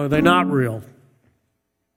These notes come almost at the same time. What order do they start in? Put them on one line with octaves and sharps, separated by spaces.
D4 C#4 A3 F#3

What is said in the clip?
Are they not real?